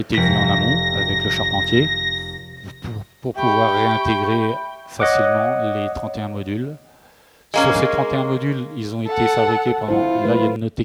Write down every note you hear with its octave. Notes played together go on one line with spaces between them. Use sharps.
F1 A#6 B6
G4 E5 G5 B5 C#6
C#5 D#5 F#5 D6
G#3 A#3 C#4
A4 F#5
F#3 E4 F4 C5
A3 B4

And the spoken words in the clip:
été vu en amont avec le charpentier pour, pour pouvoir réintégrer facilement les 31 modules. Sur ces 31 modules, ils ont été fabriqués pendant, là il y a noté